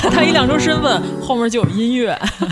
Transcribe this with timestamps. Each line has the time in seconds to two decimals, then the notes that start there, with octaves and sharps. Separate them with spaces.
0.08 B2 G3 B3 F#4
0.48 B2 G3 B3 F#4
0.88 D3 F#3 A3 C#4 G4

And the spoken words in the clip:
他一亮出身份，后面就有音乐，